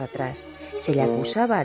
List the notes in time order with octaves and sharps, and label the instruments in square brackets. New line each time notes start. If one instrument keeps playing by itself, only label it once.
[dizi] F#4
F4
D#4
D#4
G#4
A#4
[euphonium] A#2 [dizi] G#4